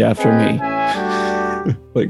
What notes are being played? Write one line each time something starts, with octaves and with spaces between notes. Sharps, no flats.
C4 G#4 B4 D#5 G5 G#5
A1 C#4 E5 G#5
G3 A3 D4 F#4 G4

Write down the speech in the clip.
after me. like